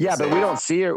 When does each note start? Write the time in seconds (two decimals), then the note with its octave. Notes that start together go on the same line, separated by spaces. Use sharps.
0.23 C#5
0.31 C4 D#4 D#5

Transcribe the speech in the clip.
To Yeah, but we don't see her.